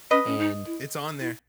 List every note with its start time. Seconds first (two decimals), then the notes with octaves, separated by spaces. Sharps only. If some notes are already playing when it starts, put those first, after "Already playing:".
0.11 C#4 B4 D#5
0.27 C#4
0.39 D#4
0.66 E4
1.20 E4